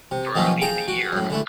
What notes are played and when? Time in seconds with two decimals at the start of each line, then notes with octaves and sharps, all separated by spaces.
0.11 C3
0.35 D#3 F3 F#3 A#3 C#4
0.61 G#4 F5 G5 A5 A#5
0.88 F#4
1.13 F#2 A2
1.30 D3 E3 A3